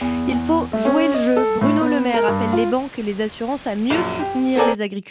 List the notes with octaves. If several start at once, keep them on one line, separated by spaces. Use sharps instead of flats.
E2
E2
A3
C#4
D#5
A4
A2
B3
A#4
G2
F4
A#1 F#2
G4
B3 C4 A4 A#4 D5 G#5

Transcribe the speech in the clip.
Il faut jouer le jeu. Bruno Le Maire appelle les banques et les assurances à mieux soutenir les agriculteurs